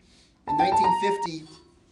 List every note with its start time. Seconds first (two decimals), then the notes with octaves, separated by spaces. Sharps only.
0.48 A5
0.59 G5
0.72 A5
0.84 A#5